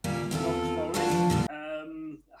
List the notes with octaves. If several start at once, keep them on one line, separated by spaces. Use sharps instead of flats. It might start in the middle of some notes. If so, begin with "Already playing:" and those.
D2 A#2 G3 A#3 C#4
E2 C4 F4 A4
D4 F4 F#4 B4 C#5 A5
F3 D4
A#2 D3 G3